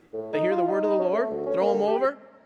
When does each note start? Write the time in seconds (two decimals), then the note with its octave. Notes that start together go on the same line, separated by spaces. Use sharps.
0.13 A2
0.33 D#4
0.51 F4
0.67 D#4
0.84 D#4
0.99 C#4
1.13 A3
1.31 D2
1.46 C#4
1.61 A#3
1.73 D3
1.87 G4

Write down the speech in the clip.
They hear the word of the Lord, throw him over,